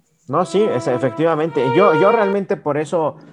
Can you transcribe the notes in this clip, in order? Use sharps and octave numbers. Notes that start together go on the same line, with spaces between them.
E4
A#4